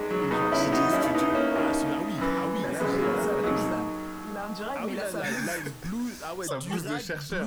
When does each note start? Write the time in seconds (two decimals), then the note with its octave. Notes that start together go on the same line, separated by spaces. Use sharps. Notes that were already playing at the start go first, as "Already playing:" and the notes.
Already playing: E2 D#3 G#3
0.11 F#3
0.31 E2 D#3 B3 D#4
0.52 C#4 E4
0.72 D#4 F#4
0.93 D#2 D#3 C#4 E4
1.05 E4
1.14 B3 D#4
1.35 A#3 C#4
1.55 D#2 D#3 A#3 C#4
2.18 F#2 E3
2.80 F#2 E3 G#3 B3
3.02 F#3 A#3
3.23 G#3
3.44 D#2 D#3 F#3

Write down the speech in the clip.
et j'en Chidi est reviens... studieux. Ah, ah oui, ah oui, il a là, il a là, sa fallait que blouse, je... là. Il a un durag, Ah mais oui, il a là, sa blouse. là, une blouse, ah ouais, Sa blouse de Durag chercheur.